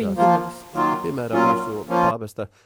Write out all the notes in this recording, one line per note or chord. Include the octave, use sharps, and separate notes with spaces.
F3 A#3 F4
D#3 F#3 A#3 F4
A#2 F#3 C#4 F4
F3 A#3 C#4 F4